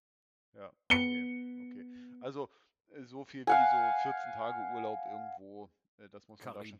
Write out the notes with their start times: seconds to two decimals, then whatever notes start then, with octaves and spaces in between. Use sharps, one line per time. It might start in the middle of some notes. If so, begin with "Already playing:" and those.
0.90 B3 C#7 G7
3.47 F5 F#5 G#5